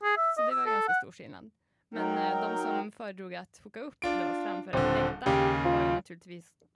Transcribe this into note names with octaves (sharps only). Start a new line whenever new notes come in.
G#4
E5
D#5
E6
A4
F#5
F#3 D#4 A#4 G5 A#5
D4 F4 D7
D#1 D3 C4
D#2 C#3 G4
F4